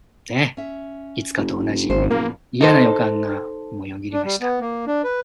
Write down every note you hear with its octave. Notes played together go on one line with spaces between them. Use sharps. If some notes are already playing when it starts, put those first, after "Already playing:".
C#4 E5
F#1
G#1 C5
A#2 F3 A#3 B3
D#4 A4 C5
D4
G3
B3
A#3
D4
B4